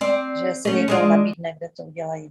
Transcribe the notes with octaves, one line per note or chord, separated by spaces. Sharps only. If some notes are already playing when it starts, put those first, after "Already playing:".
C4 D5
A3 C#4
G#3 D4 F4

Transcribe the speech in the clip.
že se někdo nabídne, kde to udělají.